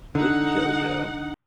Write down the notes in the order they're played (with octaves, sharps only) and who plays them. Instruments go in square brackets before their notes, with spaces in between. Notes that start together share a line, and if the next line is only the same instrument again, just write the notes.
[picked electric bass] D3 [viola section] D#4 F#5